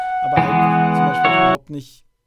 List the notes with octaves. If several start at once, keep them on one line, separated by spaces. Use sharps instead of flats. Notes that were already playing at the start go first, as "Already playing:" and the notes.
Already playing: F#5
E3 G#3 B3
F#3 E4 C#5